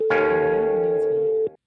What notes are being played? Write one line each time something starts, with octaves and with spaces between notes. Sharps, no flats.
D#2 C#4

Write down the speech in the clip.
Ik ben heel benieuwd wie.